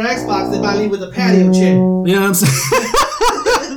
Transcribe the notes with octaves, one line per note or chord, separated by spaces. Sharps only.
B1
F#3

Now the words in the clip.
Xbox, they might leave with a patio chair. you know what I'm saying?